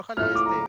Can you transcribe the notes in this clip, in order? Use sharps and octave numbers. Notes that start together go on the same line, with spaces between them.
A2 F3 A3 F6
D6
A#5